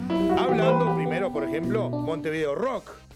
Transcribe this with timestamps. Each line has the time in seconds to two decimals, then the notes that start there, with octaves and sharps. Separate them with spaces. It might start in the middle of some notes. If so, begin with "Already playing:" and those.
Already playing: F#2 B3
0.10 E4
0.20 G3
0.29 F#4
0.49 E3 G4
0.62 C5
0.68 B4
0.77 B3
0.87 G4
1.06 B3
1.35 E4
1.64 B2
1.93 D4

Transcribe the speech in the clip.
Hablando primero, por ejemplo, Montevideo Rock,